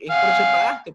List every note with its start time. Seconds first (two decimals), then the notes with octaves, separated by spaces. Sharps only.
0.10 F5 F#5 G#5